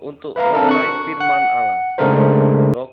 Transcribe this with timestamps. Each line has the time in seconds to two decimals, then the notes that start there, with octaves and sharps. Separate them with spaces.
0.36 B4 E5 F5 A#5
0.54 C4 D4 A4 A#4
0.69 C#6 F#6
1.20 F#5
1.98 C#3 G#3 A3 D4 A#4 C5